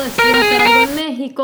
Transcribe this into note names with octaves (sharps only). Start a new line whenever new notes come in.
A#4
A#4
G#4
G#4
A#4